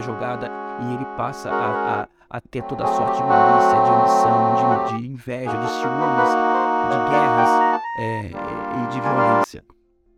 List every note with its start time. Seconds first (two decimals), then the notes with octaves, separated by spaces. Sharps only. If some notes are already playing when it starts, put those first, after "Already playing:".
Already playing: G#3 C#4 F#4
1.50 A#4
1.63 B4
1.73 A#4
2.58 F#3 A3 C4
2.83 G#4
3.07 G4
3.30 F#4
4.70 F#4
4.74 G4
5.45 A#3 D#4 F#4 G#4
5.64 A4
5.82 A#4
6.00 B4
6.17 B4
6.54 C5
6.90 C#5
7.13 D5
7.38 G5
7.61 A#5
7.72 A5
7.84 A#5
8.33 G3 A#3 D4 F4
9.05 G#5
9.18 F5